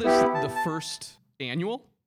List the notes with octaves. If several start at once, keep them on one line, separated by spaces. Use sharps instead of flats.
B3 E4 G4
A5
A5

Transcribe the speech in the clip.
this the first annual?